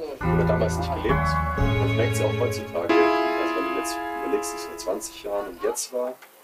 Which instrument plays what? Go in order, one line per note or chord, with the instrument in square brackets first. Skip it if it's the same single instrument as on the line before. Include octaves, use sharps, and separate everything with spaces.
[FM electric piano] A1 E2 [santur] F3 G3 D4
[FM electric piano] D#2 G#5 C6 [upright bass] F3 [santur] C#5 E5 F#5
[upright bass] F#2 A2 [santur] G#3 [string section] A3 C#4 C#5 [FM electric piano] G#4
[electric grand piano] E4 F4 G#4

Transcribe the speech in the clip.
so- Ich habe damals ja, nicht gelebt. Man merkt es ja auch heutzutage. Also wenn du jetzt überlegst, wie es vor 20 Jahren und jetzt war,